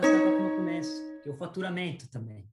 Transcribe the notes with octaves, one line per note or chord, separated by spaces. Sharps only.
D#4 C#5